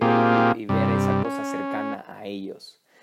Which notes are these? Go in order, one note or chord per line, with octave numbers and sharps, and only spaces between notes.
A#2 A#3 C4 F4 G4 G#4
G2 C3 G3
C#4